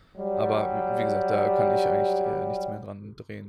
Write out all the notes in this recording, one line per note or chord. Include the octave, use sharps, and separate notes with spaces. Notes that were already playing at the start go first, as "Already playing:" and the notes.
F#3 G3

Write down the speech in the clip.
Aber wie gesagt, da kann ich eigentlich äh, nichts mehr dran drehen.